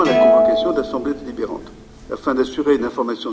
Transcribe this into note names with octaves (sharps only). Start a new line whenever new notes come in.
A3 B3 E5 G#5